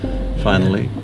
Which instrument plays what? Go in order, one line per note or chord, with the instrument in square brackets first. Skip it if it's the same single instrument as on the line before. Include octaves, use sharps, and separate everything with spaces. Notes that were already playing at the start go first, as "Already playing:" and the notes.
[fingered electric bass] F#1 C4
C3 C#4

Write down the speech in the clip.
finally.